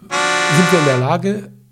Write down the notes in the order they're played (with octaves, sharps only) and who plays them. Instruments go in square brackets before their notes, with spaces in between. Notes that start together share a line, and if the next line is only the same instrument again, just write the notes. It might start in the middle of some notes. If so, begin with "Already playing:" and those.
[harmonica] F3 D4 F#4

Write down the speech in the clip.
sind wir in der Lage,